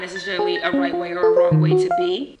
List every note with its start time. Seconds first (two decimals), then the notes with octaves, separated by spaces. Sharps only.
0.16 A6
0.39 G#4
0.56 A#6
0.73 C#4
0.93 F4
1.23 A4
1.36 C5
1.51 D#3
1.71 F#4
1.91 F5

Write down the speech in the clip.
necessarily a right way or a wrong way to be.